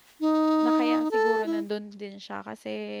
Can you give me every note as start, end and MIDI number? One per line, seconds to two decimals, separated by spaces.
0.20 1.08 63
1.11 1.44 69
1.46 1.60 64